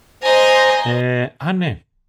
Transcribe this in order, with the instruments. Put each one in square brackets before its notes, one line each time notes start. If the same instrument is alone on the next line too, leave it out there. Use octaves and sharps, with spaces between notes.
[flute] C5 [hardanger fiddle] D#5 G#5 [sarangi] A#5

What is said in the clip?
Ε, α, ναι.